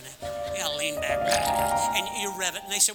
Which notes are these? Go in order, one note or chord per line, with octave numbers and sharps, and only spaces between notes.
D5 F5
D5
D#5
D5 F5
D5 F5
F5 G#5
G5 A#5
F5 G#5
G5 A#5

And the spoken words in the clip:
an. You lean back, and you rev it. And they said,